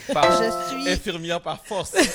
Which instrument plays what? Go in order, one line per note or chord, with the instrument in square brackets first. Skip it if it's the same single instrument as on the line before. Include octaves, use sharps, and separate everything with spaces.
[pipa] F3 E5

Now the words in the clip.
Par- Je suis... Infirmière par force.